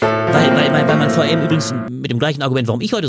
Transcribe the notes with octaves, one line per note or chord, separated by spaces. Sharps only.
A2 A4
F3
A#3
C4
A2
F3 A#3
A3
A2 A#3
F3
A2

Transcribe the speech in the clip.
weil, weil, weil, weil man vor allem übrigens mit dem gleichen Argument, warum ich heute